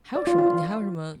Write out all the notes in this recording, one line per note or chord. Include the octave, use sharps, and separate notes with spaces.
D5
F4
F4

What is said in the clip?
还有什么？你还有什么？